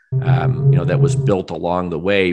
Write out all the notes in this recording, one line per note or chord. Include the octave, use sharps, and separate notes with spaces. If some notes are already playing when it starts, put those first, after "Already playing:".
C3
C3
C3
C#3
D3
C#3
C3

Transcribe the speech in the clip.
um, you know, that was built along the way.